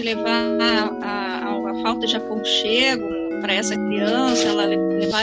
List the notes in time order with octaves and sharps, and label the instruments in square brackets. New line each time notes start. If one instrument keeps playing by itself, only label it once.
[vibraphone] A#3 E4 G#4 D#5
A#3 E4 G#4 D#5
B3 F#4 C#5 F#5
B3 F#4 C#5 F#5
A#3 E4 B4 F#5
A#3 E4 B4 F#5
C#4 F#4 A#4 D#5 F#5
C#4 F#4 A#4 D#5 F#5
E4 B4 E5
E4 B4 E5
G#3 D#4 F#4 C#5
G#3 D#4 F#4 C#5
E4 A#4 D#5 F#5
E4 A#4 D#5 F#5
F#3 C#4 E4 A#4 D#5
F#3 C#4 E4 A#4 D#5